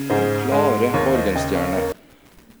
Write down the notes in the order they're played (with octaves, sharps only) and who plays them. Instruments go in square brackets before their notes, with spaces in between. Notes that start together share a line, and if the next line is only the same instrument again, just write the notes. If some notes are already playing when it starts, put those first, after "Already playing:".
Already playing: [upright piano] C#3
[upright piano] G#2 [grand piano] G#4 C5
[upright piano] G#3
[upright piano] D#2 [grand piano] A#4 C#5
[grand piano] C5 D#5
[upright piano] C#3 [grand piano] D#5 G5
[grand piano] C#5 F5
[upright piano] A#3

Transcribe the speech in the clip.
den klare morgenstjerne.